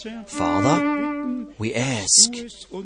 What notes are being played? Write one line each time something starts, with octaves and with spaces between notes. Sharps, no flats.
D4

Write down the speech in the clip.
Father, we ask